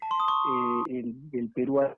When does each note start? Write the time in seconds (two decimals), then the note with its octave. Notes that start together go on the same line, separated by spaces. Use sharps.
0.02 A5
0.11 C6
0.20 D#6
0.28 C#6